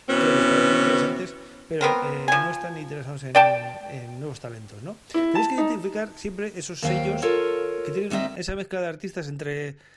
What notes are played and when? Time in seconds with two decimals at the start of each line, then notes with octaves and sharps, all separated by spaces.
0.08 B2 E3 C4 C#4
1.81 B3 C4 A#4
2.28 F3 G#5
3.35 D5 G5 A5
5.14 E4
5.35 A5
5.58 D#4
6.82 D#2 F#3 C5 F5 G5
7.22 F4 A4 A#4 C#5
8.10 D2 G3 C4 D#4 E5